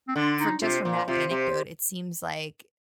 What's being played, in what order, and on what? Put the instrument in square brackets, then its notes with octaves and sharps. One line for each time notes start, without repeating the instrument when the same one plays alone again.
[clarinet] C4
[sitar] D3 [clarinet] D4
[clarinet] D#4
[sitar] C3 [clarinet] F4
[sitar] A#2
[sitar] C3 [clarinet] F4
[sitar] C3 [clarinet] G4